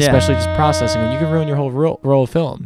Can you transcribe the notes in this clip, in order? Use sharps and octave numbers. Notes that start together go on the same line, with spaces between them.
F2 D#4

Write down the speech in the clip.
especially just processing them. You can ruin your whole roll, roll of film.